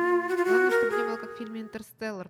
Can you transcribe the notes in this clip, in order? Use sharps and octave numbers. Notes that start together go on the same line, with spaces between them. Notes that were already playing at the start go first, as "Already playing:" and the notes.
Already playing: F4
F#4
F4
F#4
A#4
G#4